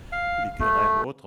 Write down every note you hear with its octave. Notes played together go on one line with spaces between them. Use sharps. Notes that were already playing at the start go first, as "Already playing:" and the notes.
F5
A3